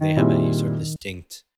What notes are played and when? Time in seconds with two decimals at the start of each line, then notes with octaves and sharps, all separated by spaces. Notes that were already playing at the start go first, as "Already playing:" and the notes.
Already playing: D#3
0.17 A#2 G3 C4 E4 G#4